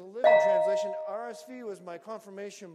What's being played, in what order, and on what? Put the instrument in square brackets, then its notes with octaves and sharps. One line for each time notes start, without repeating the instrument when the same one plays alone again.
[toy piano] D#5 F5 A#5